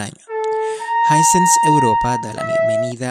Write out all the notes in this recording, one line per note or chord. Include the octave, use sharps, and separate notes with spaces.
A4
A#5
E5